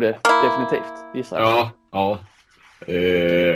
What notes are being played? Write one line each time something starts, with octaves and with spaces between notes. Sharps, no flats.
A#3 E4